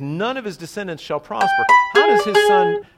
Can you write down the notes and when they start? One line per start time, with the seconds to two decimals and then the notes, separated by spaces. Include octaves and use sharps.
1.41 G5
1.69 B5
1.95 G#4
2.19 D5
2.35 G#4